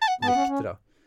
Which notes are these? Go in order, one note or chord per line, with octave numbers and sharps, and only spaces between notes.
A5
F#5
B3 A5
F#5
C#4
C#4